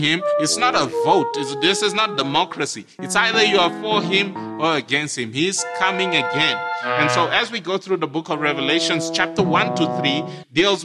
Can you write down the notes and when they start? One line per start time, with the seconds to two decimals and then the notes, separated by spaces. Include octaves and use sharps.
0.19 D5
0.49 E2
0.92 A#4
1.33 G#4
2.17 E3
2.99 F#3
3.33 E3 G#3 C4 F#5
3.91 D3 E3 F3 A3 D#4
4.35 A2 A#5
5.58 B4 F5 A5
6.83 B2 B3 D#5 G6
8.37 E3
9.39 B2 D3 F3 F#3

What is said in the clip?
him, it's not a vote. It's, this is not democracy. It's either you are for him or against him. He's coming again. And so as we go through the book of Revelations, chapter one to three deals